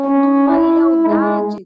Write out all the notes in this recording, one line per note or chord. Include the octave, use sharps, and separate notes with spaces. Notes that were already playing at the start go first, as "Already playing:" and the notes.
Already playing: C#4
E4
G#3